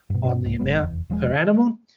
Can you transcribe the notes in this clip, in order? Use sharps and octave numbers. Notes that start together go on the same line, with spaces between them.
G2 B2
G2 B2 B3 C#4
C2 G#2
G1 F#3 G#3 B3
F1 E2
E1 F3 G3 G#3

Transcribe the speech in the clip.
on the amount per animal